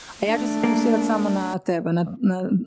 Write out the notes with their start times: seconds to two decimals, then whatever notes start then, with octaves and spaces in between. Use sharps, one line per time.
0.24 A3 D4
0.64 A#3